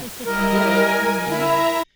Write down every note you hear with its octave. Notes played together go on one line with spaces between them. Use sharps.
G3 E4 A#4 D#5
G#5
E4 E5 A#5